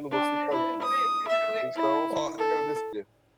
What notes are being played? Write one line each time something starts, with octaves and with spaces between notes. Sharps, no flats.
D4
E4
D#6
E5
E4
A4